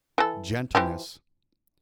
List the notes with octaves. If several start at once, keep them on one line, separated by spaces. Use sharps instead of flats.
E3 A4
E3 F3 G4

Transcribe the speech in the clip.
gentleness,